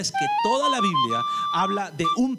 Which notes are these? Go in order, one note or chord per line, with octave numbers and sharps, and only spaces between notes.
G5
G#5
A#5
C6
D6
C6
D6
D6